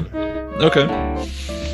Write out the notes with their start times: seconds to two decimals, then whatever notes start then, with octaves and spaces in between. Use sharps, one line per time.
0.14 D#4 G#4
0.49 C#5
0.89 D3 G3